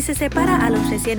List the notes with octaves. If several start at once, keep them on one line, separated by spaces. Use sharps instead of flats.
C#3 E3 B3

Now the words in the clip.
se separa a los recién